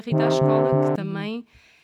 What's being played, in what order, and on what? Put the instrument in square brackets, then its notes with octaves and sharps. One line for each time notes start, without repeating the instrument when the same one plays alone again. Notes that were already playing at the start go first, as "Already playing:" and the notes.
[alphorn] C3 [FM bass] D#3
[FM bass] D3
D3